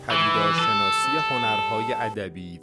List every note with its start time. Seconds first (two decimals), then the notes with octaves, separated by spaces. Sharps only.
0.11 E3
0.59 A4